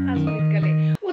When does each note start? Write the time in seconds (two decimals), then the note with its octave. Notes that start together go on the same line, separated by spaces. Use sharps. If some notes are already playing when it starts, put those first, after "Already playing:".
Already playing: F#2
0.16 D#3
0.27 D#5
0.39 D#3
0.62 D#3 D#5